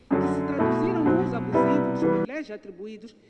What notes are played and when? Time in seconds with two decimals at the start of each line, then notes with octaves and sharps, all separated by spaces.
0.11 F#2 D3 F#3
0.59 B2 A3 E4
1.06 B2 F#3 C4
1.52 C3 G3 B3 E4
2.02 E3 G3 B3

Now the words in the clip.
que se traduziram no uso abusivo dos privilégios atribuídos